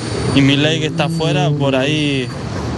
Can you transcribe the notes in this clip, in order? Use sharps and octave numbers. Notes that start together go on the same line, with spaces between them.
C3
E3
D3
C3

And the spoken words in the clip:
E Milley que está fora, por aí